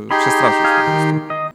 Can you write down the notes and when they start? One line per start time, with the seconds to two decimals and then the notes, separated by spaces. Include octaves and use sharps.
0.11 D#4 G4 G#4 B5 C6
0.64 G#4 F5
0.87 D#3
1.30 D#5